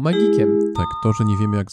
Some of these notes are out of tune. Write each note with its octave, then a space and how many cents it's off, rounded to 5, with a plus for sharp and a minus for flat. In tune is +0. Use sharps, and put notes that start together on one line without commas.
G#3 +30 E4 +0 G#4 -45
A#5 -45 D#6 -25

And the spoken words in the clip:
magikiem. Tak, to, że nie wiemy, jak